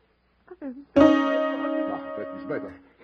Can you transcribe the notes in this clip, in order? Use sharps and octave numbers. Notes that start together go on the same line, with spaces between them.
C#4 D#4